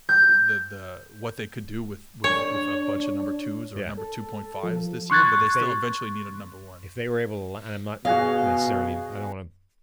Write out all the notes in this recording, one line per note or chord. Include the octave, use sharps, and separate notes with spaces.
G6
D4 C#5
A4
F3
C6 C#6 F#6 G#6 A6
B2 F#4 G#4 D#5 F5